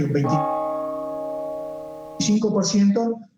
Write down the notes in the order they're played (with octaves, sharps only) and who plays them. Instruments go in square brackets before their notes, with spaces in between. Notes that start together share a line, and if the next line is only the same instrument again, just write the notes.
[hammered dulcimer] D#3 C#4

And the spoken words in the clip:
y un 25%,